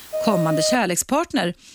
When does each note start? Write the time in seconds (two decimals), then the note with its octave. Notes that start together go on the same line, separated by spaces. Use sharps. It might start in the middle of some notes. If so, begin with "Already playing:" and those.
0.12 D#5